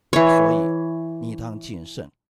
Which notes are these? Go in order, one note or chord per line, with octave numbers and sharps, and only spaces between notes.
E3 C#5